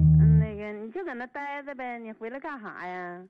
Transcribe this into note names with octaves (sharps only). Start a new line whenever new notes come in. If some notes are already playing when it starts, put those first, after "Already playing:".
Already playing: D#2 D#3